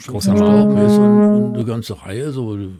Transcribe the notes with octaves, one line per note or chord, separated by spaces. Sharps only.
G3
G#3
G#3